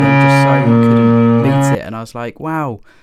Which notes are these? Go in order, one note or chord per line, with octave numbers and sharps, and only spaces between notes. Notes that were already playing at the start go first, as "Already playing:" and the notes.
Already playing: C#3
A#2
C#3